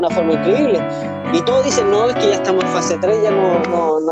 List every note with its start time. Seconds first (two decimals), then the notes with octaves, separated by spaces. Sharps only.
0.10 F#2 A3
0.32 D3 A3 C#4
0.56 F#2
0.78 D3 C#4 E4
1.02 G2
1.24 D3 B3 D4
1.47 G2
1.70 C#2 D4 F#4
1.93 B2
2.16 B2 C#4 E4
2.39 B2
2.62 E3 B3 D4
2.85 G2
3.07 E3
3.26 D4
3.30 E3 A3 C#4
3.53 F#2 G3 B3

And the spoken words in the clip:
una forma increíble. Y todos dicen, no, es que ya estamos en fase 3, ya no, no, no